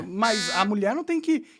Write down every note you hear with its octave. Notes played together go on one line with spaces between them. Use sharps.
B3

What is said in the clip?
mas a mulher não tem que